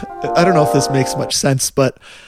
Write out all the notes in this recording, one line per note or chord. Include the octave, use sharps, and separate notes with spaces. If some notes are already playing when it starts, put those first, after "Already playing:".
Already playing: G4
F4
A#2 D4
C4
C3 D4
D#4
D4
C3